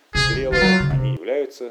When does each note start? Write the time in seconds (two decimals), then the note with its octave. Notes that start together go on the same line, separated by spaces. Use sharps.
0.14 C3 G#4
0.33 D#3
0.52 D#3 F4
0.61 F#3
0.80 C#3
0.90 C3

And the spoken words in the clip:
зрелые, они являются,